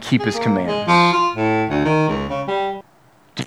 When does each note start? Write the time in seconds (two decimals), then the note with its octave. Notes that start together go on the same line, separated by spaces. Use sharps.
0.19 G#4
0.34 A#3
0.67 G#3
0.88 F3
1.13 F4
1.35 A2
1.70 D2
1.85 D#3
2.08 C#2
2.29 C#3
2.47 G3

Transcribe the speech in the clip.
keep his commands. Do